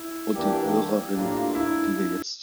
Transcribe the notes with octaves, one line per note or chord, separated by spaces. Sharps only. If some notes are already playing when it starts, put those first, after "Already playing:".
Already playing: E4
E3 A#3 D4 G4
A2 G3 A#3 D4 F4
E4